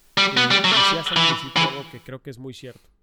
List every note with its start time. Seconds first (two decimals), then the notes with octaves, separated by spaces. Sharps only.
0.18 G3
0.37 B3
0.51 G3
0.64 F#3
0.72 A3
0.77 G3
1.16 E3
1.57 E3